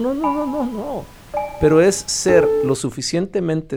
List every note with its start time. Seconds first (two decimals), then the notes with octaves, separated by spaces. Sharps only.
0.24 G#5 B5
1.34 D5 G#5
2.28 D4 A4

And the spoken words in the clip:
no, no, no, no, no pero es ser lo suficientemente